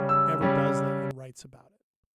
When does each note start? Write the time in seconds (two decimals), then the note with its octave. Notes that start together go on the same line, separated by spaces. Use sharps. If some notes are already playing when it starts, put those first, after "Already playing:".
Already playing: C#3 G3 C#4
0.09 E6
0.41 C#3 G3 C#4